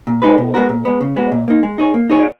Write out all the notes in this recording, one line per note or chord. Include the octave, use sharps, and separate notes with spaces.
A#2
G#3 D#4 G#4 B4
B2
G#3 B3 F#4 A#4
A#2
G#3 B3
C#3
G#3 B3 F#4
A#2
A#3 D#4
G#3
D#4 G#4 C#5
A#3
D#4 G#4 C#5